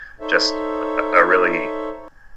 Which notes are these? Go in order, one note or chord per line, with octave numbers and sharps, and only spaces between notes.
D#4 A4 C5 C#5 E5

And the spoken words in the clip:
just a really